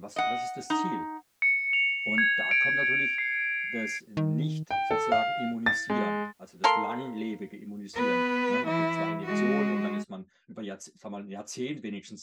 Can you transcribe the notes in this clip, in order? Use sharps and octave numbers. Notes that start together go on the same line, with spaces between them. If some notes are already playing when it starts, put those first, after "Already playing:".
D#5 F#5
D#4
C#7
F7
G#6
D7
C7
D#3
G5
A4
F5
A6
G#3
A#3 A4 A#4 C6
B3 B4
E3 E4
G#3 F#4